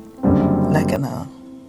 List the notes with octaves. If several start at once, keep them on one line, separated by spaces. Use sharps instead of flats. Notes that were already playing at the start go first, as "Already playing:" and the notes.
F#1 F#2 D3 G3 C4